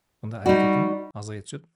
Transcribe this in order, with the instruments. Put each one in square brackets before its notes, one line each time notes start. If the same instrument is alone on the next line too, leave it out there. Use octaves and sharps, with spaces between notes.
[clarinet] G3 [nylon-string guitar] D#4 F#4